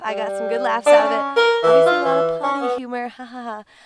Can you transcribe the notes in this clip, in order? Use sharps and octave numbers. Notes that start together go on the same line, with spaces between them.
G3
D4
C#4
A#4
E3
F4
E3
C#4
B3